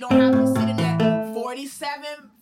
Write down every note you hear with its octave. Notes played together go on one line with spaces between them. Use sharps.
A2 C4
A2
A2
E3
A3